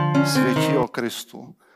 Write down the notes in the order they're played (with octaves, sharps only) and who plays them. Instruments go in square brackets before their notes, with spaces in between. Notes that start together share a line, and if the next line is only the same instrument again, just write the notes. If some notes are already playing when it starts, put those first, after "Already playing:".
Already playing: [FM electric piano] D3 [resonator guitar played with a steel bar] F3
[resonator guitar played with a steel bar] C#4
C4
D#3